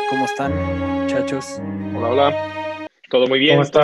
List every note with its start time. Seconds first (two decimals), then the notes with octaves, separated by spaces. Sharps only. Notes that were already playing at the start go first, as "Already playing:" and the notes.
Already playing: G#4 G#5
0.43 F2 D#3 C#4 C#5
1.56 G2 D#3
1.84 D#4 D#5